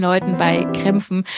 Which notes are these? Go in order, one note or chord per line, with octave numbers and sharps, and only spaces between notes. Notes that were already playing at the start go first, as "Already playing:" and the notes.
E3 B3
C4
C4 D4
E4
E3 G4